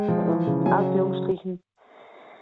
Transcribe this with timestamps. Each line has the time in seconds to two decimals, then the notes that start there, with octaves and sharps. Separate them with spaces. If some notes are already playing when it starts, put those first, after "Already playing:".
Already playing: G#3 G5
0.08 F3
0.28 E3
0.47 C#3
0.66 F#3 G#5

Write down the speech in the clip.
Also in Anführungsstrichen.